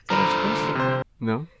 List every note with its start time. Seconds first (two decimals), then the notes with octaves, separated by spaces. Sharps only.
0.10 D3 F3 A#5 B5
0.75 C3 C5